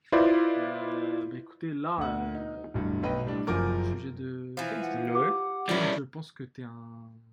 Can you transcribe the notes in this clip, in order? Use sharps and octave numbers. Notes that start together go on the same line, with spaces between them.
E4 F4 B4 C5 D5 D#5
D2 F#5
D#4
D1 G2
B1 B4 D#5 G5
A2 G3 D4
F#1 F#2 F3 A#4 D6
E3 F3
F#5
G4 D6
G3 C#4 E4 D5